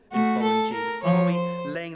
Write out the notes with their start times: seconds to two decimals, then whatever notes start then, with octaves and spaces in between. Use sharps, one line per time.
0.12 A3 F#4
0.42 A4
0.73 A#4
1.03 F3 C#5
1.33 C5